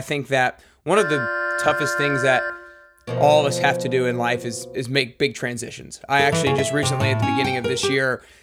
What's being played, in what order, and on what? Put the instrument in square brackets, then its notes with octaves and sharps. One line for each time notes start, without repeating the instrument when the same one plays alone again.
[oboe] F4 [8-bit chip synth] D5 G6 A6
[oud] B2 F3 A#3
[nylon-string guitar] A4
E3
C#3
E5
C3
A2
C#4
G5
A#4
G4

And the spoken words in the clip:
think that one of the toughest things that all of us have to do in life is is make big transitions. I actually just recently at the beginning of this year